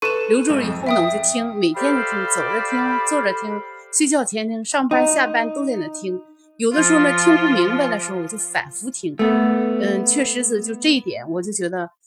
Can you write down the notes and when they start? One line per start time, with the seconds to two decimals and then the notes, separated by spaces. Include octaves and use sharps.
0.02 A4 B4 C#6 D#7 E7
0.50 G#1
0.62 F2
0.87 E5 G5 D#6
1.75 G4 A4 C5 D5 F5 B5
4.91 D#4
6.73 F3 F4
9.19 A3 B3